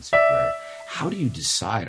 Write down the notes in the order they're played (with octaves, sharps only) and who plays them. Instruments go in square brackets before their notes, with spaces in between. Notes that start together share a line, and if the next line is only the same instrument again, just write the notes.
[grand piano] D5 E5